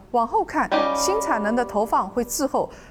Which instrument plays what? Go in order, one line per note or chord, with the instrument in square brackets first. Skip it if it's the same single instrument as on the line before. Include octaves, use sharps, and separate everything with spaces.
[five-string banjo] G3 C#4 D#4 F4 G4